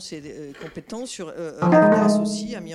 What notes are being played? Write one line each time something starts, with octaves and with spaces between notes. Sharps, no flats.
F3
D#4
G#3
A3
G#3